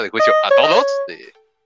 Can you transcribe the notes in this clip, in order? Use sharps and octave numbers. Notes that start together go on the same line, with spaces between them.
D#5
C#5
D#5
C#5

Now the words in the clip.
de juicio a todos de,